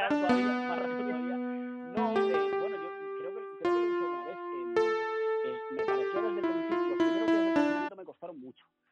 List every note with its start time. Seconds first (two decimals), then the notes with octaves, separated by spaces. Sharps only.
0.10 D4
0.29 B3
1.97 A3
2.16 G4
2.34 G4
2.53 G4
3.65 F4
4.76 A4
5.79 A4
5.88 G4
6.16 F4
6.44 E4
6.72 F4
7.00 E4
7.28 E4
7.56 D4